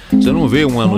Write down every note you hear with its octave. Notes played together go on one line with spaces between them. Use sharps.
G#3 C4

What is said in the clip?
Você não vê uma Uhum.